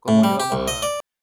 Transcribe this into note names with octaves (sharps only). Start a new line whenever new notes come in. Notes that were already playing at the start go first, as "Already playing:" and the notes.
A2
G3
G4
C2
D#5
D5